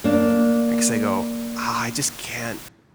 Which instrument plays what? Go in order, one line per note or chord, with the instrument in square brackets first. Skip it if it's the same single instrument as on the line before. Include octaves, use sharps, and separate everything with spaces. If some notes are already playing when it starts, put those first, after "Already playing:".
[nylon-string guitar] A#3 D4